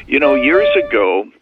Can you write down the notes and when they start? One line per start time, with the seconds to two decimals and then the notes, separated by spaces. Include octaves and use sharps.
0.21 D5
0.53 D5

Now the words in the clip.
You know, years ago,